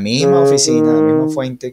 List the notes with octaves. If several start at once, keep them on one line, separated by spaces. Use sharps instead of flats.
C#3
D#3